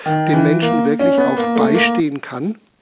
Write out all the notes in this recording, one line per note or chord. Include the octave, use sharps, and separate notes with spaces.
D#3
E3
A#3
C#4
B3
A#3
A3
A#3